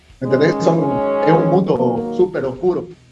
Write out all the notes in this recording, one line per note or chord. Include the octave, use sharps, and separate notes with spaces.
G#2 D#3 G#3 C#4
F#2 D#3 G#3 C#4
G#2 D#3
G#2 D#3 F#3 A#3